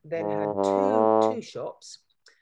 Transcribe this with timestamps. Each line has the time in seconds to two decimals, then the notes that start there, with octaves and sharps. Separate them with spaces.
0.18 G#2
0.54 G2
0.90 A2